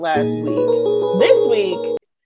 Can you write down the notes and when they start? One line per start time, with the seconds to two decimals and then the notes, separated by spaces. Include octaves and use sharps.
0.15 A#2 A#3 D#4 G#4
0.47 C#5
0.57 B4
0.68 A#4
0.86 G#4
1.02 G#4 B4
1.20 A#4 C#5
1.37 G#4
1.54 A#4
1.72 A#4